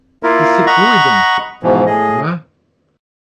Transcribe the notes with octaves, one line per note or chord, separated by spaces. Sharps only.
A#3 E4 F4 A#4
D#5 F#5 A#5 B5 C#6
G#2 B2 E3 F3
A2 G#4 D#5